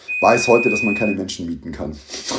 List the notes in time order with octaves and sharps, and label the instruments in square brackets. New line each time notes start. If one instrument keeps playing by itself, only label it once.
[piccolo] D#7